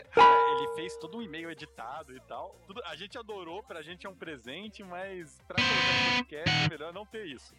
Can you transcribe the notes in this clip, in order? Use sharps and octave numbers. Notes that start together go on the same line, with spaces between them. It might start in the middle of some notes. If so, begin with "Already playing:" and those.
A#4 G#5 B5
B3 C5
D#3 F#5